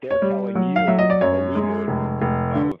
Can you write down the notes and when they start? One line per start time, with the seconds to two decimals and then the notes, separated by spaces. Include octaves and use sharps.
0.11 C#5
0.22 G3
0.55 F#3
0.76 F5
0.87 F#3 E5
0.99 D#5
1.10 D5
1.21 F#2 C#5
1.55 G#3
1.88 F1
2.22 F1
2.55 D3